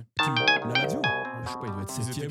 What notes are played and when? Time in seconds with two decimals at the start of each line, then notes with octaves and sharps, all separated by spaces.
0.19 D#3 A5
0.37 C2 G5
0.48 G#5
0.62 D#3
0.75 G5
0.83 C2
1.04 B2 G#5
1.25 C4
1.46 B2
1.67 G3
1.89 C3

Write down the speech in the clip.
qui? La Lazio? Ouais. Je sais pas, il doit être Ils étaient septième.